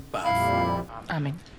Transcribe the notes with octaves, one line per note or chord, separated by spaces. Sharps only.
F2 A#2 G3 E4 F5